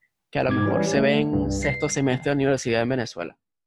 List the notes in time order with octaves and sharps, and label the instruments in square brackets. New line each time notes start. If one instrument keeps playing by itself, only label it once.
[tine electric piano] G#2 D6 G#6
E3 G3 C#4
A3
C2 G2
C7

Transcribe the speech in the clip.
que a lo mejor se ven en sexto semestre de universidad en Venezuela.